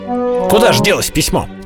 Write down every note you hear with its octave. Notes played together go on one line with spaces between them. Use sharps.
B3
F#3
G#3